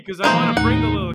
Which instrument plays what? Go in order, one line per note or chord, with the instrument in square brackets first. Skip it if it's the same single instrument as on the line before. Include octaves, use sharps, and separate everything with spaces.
[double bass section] B2 E3 F3 [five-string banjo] G#3 D#4 C5 [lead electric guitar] A#3 F5
[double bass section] D#2 A2 C3 [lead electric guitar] D#4 [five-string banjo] F#5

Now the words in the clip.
because I want to bring the little